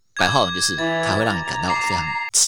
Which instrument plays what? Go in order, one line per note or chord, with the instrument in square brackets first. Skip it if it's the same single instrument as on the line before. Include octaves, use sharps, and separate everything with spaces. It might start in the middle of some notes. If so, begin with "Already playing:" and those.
[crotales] D6 G#6
[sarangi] E3 [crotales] A6
[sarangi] A#5
[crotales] D6 C7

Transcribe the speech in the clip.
白话文就是，它会让你感到非常